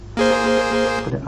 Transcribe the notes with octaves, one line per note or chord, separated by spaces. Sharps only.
A#3 G#4 C5